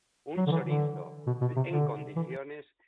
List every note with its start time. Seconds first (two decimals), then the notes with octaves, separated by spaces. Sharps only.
0.37 F#3
0.47 D3
0.52 E3
0.67 D3
1.27 B2
1.41 B2
1.56 C3
1.72 D3
2.16 E3